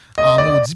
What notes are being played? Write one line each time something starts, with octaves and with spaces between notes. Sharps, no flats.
D#5
D5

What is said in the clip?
en maudit.